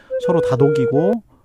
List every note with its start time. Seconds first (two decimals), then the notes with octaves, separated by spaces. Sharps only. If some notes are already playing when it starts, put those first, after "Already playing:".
0.11 C5
0.22 B4
0.58 A#4
0.94 B4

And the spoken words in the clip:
서로 다독이고